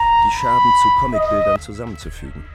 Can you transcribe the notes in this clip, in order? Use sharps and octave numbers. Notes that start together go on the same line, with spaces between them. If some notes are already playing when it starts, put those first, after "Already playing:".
Already playing: A#5
B5
D#5